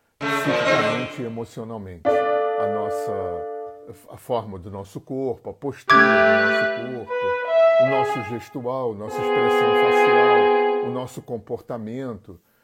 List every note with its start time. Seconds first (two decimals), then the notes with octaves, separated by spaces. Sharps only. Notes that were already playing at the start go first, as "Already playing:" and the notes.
0.21 C#3 A3
0.44 A#2 F3
0.64 G#2 C4 D#5
0.78 F2 D3 D4
2.05 D4 A4 D5 F5
5.90 A3 G4 B4 E5 D6 G#6
7.08 B4
7.46 E5
7.89 G#4
9.10 B3 C4 F4 G#4